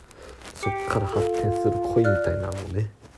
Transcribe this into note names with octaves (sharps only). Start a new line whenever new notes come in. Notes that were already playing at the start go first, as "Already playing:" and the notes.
G4 D6 C#7
F4 A4
D5 F6 F#6